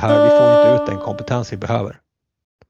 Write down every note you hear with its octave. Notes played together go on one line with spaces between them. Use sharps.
D4